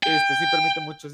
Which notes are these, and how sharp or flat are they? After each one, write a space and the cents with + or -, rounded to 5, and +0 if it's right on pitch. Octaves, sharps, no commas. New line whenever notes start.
G5 +20